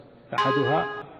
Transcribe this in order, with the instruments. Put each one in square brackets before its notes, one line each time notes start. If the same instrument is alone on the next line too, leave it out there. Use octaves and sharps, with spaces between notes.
[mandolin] G#4 [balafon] C6